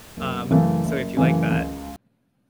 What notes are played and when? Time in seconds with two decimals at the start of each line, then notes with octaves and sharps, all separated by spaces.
0.17 F#1
0.50 F#2 C#3 E3 A3
0.84 F#1
1.17 F#2 C#3 E3 A3
1.51 C#2